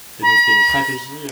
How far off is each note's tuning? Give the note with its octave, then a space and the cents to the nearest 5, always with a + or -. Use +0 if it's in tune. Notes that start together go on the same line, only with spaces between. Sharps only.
B5 -45